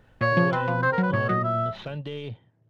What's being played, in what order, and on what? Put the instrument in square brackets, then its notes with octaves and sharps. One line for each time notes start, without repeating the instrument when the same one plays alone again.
[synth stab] A#2 [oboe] C#5
[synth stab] F3
[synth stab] C4 [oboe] B4
[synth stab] F3
[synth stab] C4 [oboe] C5
[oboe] A#4
[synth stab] F#3 [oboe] B4
[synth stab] A2 [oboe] C#5
[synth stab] F#3 [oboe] D#5
[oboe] E5